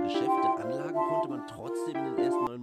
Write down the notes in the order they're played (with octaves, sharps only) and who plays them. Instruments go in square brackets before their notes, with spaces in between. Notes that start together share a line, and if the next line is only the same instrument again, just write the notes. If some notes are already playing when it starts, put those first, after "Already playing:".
Already playing: [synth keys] D4 F4
E4 G4
[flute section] G5 C6
[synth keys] E4 G4
[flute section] C5
E5 A5 C6
D4
F4 A#4
[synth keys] E4 G4 [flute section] A#4
[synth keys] D4 F4
[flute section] A5 C6